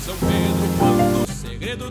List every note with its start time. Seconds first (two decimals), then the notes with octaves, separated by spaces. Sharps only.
0.22 F2 D#3 G#3 C4 D#4
0.80 A#2 G3 D4 F4 G5
0.99 F5